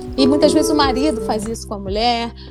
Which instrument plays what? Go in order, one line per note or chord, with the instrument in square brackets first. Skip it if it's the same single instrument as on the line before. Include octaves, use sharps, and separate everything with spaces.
[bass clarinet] E4 [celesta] G#4
[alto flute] A4
[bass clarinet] G3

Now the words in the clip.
E muitas vezes o marido faz isso com a mulher,